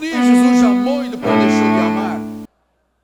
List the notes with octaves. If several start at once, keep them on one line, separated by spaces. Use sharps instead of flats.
B3
A2 D4